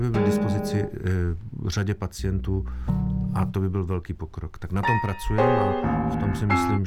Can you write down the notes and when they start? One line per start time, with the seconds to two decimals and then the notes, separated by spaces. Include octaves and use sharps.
0.14 D#2 G3 G#3
2.19 B1
2.88 A#2 D3 F#3
4.83 A#5 A6 A#6 D#7
5.38 B3 G4 G#4 C5 C#5
5.82 A1 D#2
6.49 F2 G#5 E6 C7